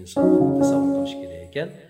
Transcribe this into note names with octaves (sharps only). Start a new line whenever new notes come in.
C#4
F#3 D#4
C#3
C#4